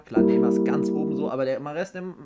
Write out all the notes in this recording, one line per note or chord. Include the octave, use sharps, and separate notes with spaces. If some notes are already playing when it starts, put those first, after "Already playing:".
G3 A#3 E4 A#4